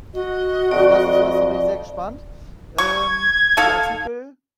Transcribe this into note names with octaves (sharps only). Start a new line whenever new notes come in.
F#4 D#5
F2 D5
C#6 G#6
D#4 A4 F5